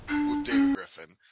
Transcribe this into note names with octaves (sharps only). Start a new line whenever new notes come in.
D4
C#4